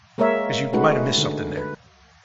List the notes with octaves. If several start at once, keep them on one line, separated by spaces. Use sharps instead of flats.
G#3 A#3 A#4 C#5 E5
G#3 A3 C#4 D#4 F#4 B4
D3
B4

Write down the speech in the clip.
because you might have missed something there.